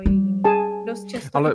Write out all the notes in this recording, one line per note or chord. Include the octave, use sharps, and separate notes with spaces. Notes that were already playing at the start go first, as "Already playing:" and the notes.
G3
G#4 G#5 A5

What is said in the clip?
je jiný. dost často Ale...